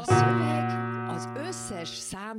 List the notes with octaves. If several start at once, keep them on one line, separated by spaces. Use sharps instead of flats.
A#2 F#4